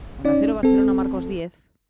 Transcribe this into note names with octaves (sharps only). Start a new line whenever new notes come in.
C#4 D#4 D5
C4 A4